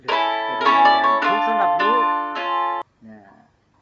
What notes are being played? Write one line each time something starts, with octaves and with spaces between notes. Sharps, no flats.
C#4 E4 A4 A#4
A#4
C#4 E4 A4 C#5
D5
C#5
D4 F4 A4 A#4
D4 F4 A4
C#4 F4 A4